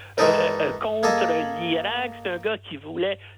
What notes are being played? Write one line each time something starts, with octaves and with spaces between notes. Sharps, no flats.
D#3 E3 G#3 D#4 A4 A#4
A#3 G#4 A4 D#5 G#5